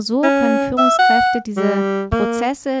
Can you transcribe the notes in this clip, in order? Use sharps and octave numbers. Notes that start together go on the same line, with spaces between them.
C#4
E5
F#5
G3
A#3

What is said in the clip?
so können Führungskräfte diese Prozesse